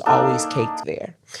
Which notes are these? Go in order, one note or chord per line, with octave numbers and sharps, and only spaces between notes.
A#3 D4 D#4 A4